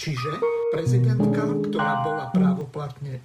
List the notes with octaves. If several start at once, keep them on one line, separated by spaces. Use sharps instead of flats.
D6 D#6
A#4 C#6
B2
D#3 G#3 C#4 D4 G#4 A4
F5 G5 A#5 C6 D6 F#6
F#3 G4